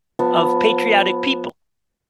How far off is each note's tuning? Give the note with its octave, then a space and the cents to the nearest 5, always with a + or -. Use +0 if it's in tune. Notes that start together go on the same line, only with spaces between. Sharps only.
F3 +30 B3 +0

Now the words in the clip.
of patriotic people.